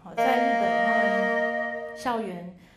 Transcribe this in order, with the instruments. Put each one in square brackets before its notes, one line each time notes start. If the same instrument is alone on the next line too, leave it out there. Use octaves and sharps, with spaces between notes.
[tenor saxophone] A#3 [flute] D#5